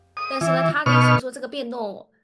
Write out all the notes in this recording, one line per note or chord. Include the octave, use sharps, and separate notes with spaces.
D#6
E3
B2 D#4 C#6 F6